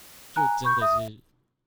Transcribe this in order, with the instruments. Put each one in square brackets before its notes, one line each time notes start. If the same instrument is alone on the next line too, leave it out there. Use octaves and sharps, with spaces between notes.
[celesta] G#5 A#5 F#6
[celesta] B5 G6 [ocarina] C#6
[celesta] E5 [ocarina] D#6